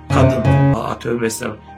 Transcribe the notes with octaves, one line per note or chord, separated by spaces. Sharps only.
C#3
C3
C#3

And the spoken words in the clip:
Kadın. Aa tövbe estağfurullah.